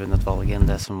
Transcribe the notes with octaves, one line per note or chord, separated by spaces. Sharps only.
G#2
G#2
A#2
D#3